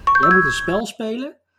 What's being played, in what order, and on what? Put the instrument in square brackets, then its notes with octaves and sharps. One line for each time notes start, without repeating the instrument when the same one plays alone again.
[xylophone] C#6
G6
E6
G#6